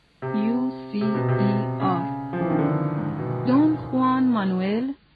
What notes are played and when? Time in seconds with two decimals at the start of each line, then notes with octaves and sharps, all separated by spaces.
0.22 C3
1.01 C3
1.15 B2
1.28 C3
1.80 C#3
2.33 F3
2.41 E3
2.50 D#3
2.59 D3
2.98 G#2
3.18 B2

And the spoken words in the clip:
U C E R. دون خوان مانوئل